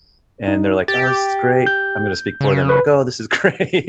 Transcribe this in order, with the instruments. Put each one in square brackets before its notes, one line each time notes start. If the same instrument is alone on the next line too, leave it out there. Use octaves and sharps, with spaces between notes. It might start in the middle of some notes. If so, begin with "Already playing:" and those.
[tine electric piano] D#4
[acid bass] G4 [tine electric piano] A6
[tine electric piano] G6
[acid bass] C#3
[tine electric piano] B4 B5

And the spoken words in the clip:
And they're like, oh, this is great. I'm going to speak for them. They're like, oh, this is great.